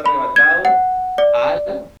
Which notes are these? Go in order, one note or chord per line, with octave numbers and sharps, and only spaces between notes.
B5
G#6
F#5
D5